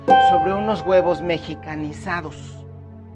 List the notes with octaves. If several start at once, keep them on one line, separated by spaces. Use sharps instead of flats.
C5 G5